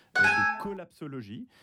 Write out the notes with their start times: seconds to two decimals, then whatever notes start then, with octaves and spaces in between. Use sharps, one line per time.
0.16 F#5
0.23 A3 G#5